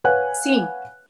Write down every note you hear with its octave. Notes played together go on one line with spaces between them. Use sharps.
B4 C#5 F5 F#5 G#5 F#6